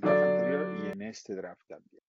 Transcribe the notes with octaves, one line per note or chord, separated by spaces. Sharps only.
D3 F#3 D4 A4 D5